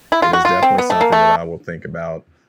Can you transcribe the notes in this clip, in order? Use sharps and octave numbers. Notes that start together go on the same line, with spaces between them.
E4
F4
F#4
F4
C4
B3
A3
A#3
A3